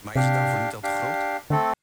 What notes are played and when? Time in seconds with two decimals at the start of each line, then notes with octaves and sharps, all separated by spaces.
0.16 C3 D4 G4 F5
0.83 D4 G4 F5
1.50 D3 A3 C4 A4